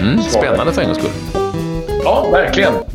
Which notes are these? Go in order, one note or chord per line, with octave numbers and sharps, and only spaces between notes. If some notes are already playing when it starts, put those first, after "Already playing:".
E4
B3
C#4
D#4
E3
G4
E3
G#4
C#5
G#4
C4
A#4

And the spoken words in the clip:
Mm, spännande för en gångs skull. Ja, verkligen.